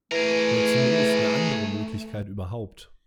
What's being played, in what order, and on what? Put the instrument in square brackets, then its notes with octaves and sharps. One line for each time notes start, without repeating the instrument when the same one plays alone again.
[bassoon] E3 [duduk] A3 [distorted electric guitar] G#4 A#4